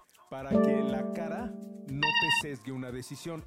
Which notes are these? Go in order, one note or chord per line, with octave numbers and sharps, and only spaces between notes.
G3 A3 D5
A#5